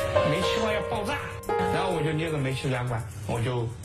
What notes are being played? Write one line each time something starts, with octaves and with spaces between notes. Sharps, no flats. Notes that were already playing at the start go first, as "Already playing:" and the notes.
Already playing: C#5 D#5
C5 D5
A#4 C5
G#4 A#4